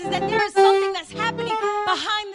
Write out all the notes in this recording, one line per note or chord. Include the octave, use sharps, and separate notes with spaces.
D2 C#3 F3 G4
G4
A4
G#4
G4
G2 E3
A#4
A4
G#4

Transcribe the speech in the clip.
is that there is something that's happening behind